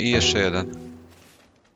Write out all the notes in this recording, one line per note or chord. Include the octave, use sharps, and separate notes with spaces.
F2 E3 B3 F#4 G4